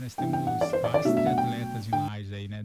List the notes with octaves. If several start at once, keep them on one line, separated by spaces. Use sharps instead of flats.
G2 E3 B3 E4 G5
G5
F#5
D5
C5
D5
D5
B2 F#3 A3 D4 E5
E5
F#5
G5
D3 G5